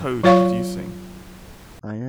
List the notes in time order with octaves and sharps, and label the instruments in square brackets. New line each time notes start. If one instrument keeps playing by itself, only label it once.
[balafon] F#3 F4 C#5 F5 C#6